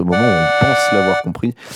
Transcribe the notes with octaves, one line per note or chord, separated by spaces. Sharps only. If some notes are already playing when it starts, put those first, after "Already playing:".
D5 F#5